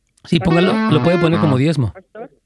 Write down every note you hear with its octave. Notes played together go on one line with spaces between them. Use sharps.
F#4
A3
B2
F4
G#2